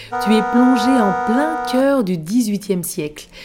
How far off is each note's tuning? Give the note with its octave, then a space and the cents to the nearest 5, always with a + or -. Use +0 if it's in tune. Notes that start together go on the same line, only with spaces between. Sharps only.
B3 +0 A#4 +0